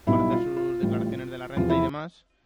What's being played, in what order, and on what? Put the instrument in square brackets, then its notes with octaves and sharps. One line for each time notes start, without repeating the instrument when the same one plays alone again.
[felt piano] B1 B2 G3 E4
F4
F4
A1 A2 G3
E2 C3 F3 F4
E4